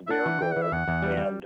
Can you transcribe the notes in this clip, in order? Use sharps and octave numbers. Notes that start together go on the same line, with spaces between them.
E5
D4 F#5
E3
E3 G5
F#5
E3
E5
E2 F#5
E2
G3
G3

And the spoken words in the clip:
their goal, and